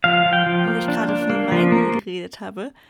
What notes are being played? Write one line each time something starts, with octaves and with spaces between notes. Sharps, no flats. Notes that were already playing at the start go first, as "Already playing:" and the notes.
F3 F5
F3
G5
F3
A#3
D4
D4
A#3
F3
A#3